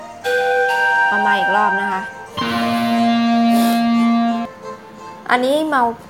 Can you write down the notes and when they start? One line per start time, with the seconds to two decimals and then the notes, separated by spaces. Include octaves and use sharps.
0.25 B4 G5
0.68 A#5
2.38 A#3 C6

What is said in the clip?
เอามาอีกรอบนะคะอันนี้มา